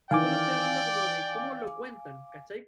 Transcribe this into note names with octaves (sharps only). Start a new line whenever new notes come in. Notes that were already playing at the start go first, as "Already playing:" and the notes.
D#3 E3 D5 F5 G5 G#5 D6